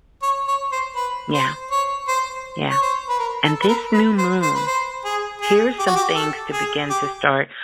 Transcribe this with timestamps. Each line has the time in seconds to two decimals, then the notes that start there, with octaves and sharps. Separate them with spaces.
0.22 C#5
0.48 C#5
0.72 C5
0.96 B4
1.34 C5
1.71 C#5
2.08 C5
2.70 C#5
2.82 C5
3.09 B4
3.19 A#4
3.44 A4
3.62 B4
3.68 A#4
3.93 B4
4.18 C5
4.42 C5
4.55 B4
4.67 C5
5.05 G#4
5.42 G#4
5.79 G4
5.87 F#4
5.96 G4
6.16 A4
6.53 G#4
6.90 G4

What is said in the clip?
Yeah. Yeah. And this new moon here's some things to begin to start